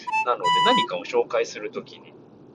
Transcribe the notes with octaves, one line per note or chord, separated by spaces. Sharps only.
B5
A5
B5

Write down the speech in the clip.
なので何かを紹介するときに、